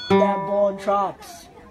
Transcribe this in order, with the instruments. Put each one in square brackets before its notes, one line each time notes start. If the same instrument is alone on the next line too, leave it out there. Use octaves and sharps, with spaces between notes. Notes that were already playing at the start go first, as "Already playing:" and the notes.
[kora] G3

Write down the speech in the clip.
that ball drops.